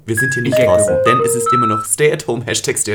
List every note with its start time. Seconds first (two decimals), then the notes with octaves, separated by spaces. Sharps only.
0.17 G#6
0.52 D#5
0.69 D#5
0.88 C5
1.06 D#6
1.19 A#4
1.46 E6